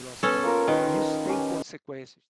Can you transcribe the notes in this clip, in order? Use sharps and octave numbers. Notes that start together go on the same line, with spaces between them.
B3 C#4 A4
A#3 F4 A#4
D#3 D#4 B4
C#4 G4